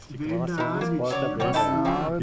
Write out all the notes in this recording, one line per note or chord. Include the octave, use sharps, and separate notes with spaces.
D#4 E4
A#3
F#3 C#5 D5
G3 F#4 C#5
D#4 E4 A4 A5
G3 A3 C4 C#4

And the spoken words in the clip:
Você tinha que tomar vacina na escola também, velho.